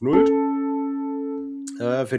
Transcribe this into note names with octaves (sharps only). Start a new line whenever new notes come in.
C#4 A4